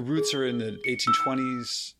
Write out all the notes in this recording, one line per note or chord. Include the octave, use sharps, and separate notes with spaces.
G#4
G7
C#7
E6